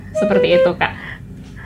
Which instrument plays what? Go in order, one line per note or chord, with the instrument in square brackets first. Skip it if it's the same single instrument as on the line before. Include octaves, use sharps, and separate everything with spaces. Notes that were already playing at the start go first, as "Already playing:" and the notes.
[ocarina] D#5
B4
C5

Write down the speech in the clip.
Seperti itu kak.